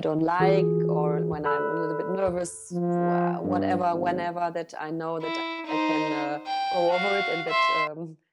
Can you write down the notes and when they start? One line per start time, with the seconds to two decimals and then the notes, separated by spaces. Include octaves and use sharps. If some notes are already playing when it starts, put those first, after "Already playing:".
0.40 E3 F4 F#4 G#4
1.45 A4 D5 B5 E6 F#6
2.72 F3
3.44 G2
3.92 G#1
5.22 E4
5.66 D#4 C5
6.47 G5
6.89 F#4 F5
7.48 E5 C6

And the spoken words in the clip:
don't like, or when I'm a little bit nervous, whatever, whenever, that I know that I can uh, go over it, and that um,